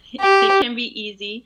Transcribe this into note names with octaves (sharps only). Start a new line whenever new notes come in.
G4